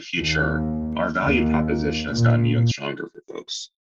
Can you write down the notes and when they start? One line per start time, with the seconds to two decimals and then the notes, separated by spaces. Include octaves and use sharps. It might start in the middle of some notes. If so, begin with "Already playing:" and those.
0.20 D#2
1.25 D#2
2.10 A#2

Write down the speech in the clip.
future. Our value proposition has gotten even stronger for folks.